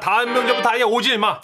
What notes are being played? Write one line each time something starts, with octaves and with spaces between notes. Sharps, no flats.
D#3 G3 A#3
C5
D5